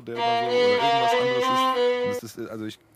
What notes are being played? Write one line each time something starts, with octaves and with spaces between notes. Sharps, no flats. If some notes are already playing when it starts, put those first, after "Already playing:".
A#3
B3
A#3
B3
C4
B3